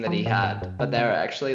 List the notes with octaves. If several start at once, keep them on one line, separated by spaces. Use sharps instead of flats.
F3
A#2
G#2
F#2
C#3
C3